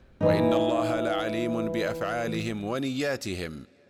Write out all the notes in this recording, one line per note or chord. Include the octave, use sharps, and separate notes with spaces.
E3 D#4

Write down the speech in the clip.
وإن الله لعليم بأفعالهم ونياتهم